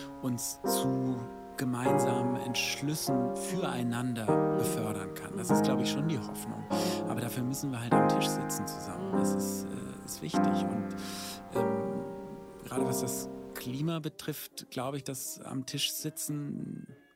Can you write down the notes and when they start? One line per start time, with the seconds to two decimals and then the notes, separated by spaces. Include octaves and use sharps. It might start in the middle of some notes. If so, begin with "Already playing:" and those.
Already playing: C#3
0.64 G3 C4 F4 A#4
1.85 A#2 G3 C#4 G#4
3.07 G3 C#4 F4
4.28 D#3 G3 A#3 D#4
5.49 G#2 D#3 G#3 D#4 A#4
6.70 G#2 F3 G#3 C#4
7.91 D#3 G#3 C4 F4 G#4
9.13 G2 G3 C4
10.34 G2 F3 C4 F4
11.55 G3 C#4 G4 A#4
12.77 C3 G3 A#3